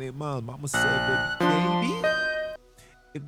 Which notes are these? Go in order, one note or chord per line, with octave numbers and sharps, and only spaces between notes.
A#1 F#6
F3 D4 C6
D#5 G6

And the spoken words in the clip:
their mind, mama said, baby, baby, if